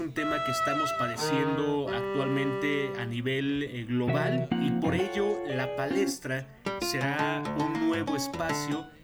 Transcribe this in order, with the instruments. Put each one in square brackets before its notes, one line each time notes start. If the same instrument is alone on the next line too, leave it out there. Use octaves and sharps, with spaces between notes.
[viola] E5
D#3
[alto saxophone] G3
[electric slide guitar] C3 E3 F#3 F#4 A#4 E5
F3 A#3 C4 D#4 F4 F#5
F#2 C3 F3 C4 D#4 F4
F4 A4 C#5 F#5 G5
G#4 D5
C4 C#4 F4 G4
[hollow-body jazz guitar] G3
F4
C#3
D3
D2
D3
A#3
G#2
C#4
E2
D3
F#5